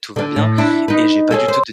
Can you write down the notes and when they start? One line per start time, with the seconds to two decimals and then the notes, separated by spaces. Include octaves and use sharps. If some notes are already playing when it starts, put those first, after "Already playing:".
0.16 D3 D4
0.36 A2
0.58 D4 E4
0.88 D#4 B4
1.31 C#4 G#4 A4
1.48 C5